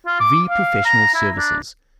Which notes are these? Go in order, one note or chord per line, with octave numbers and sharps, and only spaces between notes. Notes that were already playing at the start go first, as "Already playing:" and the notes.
F4
D6
F5
A#5
E4
D4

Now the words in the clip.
V Professional Services.